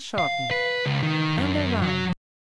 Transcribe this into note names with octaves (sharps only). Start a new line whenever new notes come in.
F5
B4
C#2
D#3
F#2
F#3